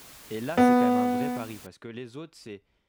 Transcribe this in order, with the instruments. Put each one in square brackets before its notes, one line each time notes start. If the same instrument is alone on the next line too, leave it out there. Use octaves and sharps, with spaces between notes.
[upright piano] B3